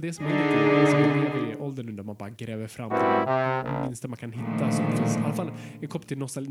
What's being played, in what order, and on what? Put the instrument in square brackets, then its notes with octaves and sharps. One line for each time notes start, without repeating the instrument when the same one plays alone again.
[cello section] D3 D4 D#4 G#4
[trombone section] F#2 G3 C4 E4 F#4 B4
C3
A#1
[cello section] A#2 D3 D#3 F3 G#3 A3